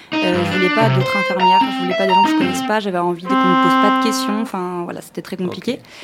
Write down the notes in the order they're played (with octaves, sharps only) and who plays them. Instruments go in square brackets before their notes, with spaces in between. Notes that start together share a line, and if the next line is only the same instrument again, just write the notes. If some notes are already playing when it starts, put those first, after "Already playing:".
[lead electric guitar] D#4
G2
D4
C3
C5
A#5
C4
E5
A#5
D#4
C4
[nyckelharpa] C4